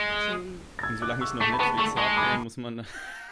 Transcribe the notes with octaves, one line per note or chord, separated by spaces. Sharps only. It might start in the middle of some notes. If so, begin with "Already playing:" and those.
Already playing: G#3
A6
E6 G#6
D6 F#6
C#6 E6
A3 A5 C#6
B5
B3 A5 C#6
A3 A5 C#6
G#3 A5 C#6
B5 D6